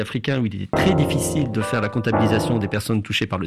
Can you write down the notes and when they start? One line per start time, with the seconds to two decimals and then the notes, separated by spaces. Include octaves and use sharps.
0.73 A1 F2 D#3 E5 F5
1.61 B4 D5 G5
2.12 F2 D#3 E3 C#4 D4 G#5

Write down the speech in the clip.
africains où il était très difficile de faire la comptabilisation des personnes touchées par le